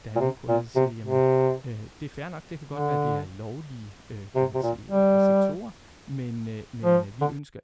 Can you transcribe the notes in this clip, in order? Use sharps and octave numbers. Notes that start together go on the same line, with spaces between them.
A#2
C3
A#2
C3
C3
D3
C3
C3
A#2
G3
F3
D3